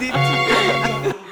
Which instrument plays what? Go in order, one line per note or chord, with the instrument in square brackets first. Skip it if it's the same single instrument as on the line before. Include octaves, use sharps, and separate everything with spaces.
[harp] C#3 B3 F#4 [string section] F5 C#6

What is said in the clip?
die Tür.